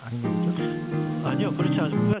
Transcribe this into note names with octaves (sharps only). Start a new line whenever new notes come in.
F3 G#3 D#4 G4
D#3 A#3 F4
D#3 A#3 F4
C3 D#3 G3 D4
C3 D#3 G3 D4
A#2 F3 G#3